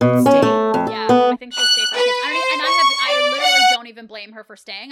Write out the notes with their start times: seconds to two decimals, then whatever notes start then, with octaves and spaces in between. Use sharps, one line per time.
0.01 B2
0.26 C#4
0.42 A3
0.74 F2
0.87 A4
1.09 B3
1.58 F#6
1.95 B4
2.34 C5
2.68 C#6
3.08 D5
3.43 F#5